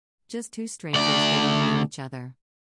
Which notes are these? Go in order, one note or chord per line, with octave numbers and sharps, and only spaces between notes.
D2 D5